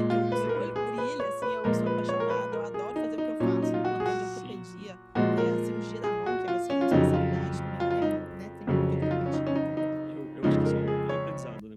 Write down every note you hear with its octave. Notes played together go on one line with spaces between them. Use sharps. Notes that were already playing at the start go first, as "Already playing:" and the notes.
Already playing: A#2 G#3
F4
B4
A#4
B4
G#4
B4
C#5
B4
A#2 F3 G#3 A#4
B4
C#5
A#4
B4
A#4
G#4
D#4
D#4
A#2 F#3 C#4
D#4
F4
F#4
G#4
F#4
A#2 F3 G#3 F#4
A#4
G#4
F#4
F4
C#4
F4
F2 C#3 F#3 D#4
F4
F4
F4
D#4
F2 C#3 F#3
D#4
F4
C#4
D#4
C#4
D#4
D#4
F2 C#3 F3 G#3 D#4
A#4
G#4
C#5